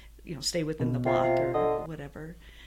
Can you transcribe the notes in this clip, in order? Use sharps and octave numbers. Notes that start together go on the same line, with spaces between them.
B2
C3 F4
F4
D3 D#5